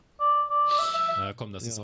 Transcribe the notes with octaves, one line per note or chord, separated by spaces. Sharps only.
D5
D5
D5
E5
E5
E5